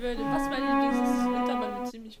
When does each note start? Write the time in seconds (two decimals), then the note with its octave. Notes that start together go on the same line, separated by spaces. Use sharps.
0.18 C#4
0.56 C#4
0.95 B3